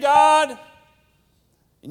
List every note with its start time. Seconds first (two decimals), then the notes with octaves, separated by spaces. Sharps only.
0.15 G#5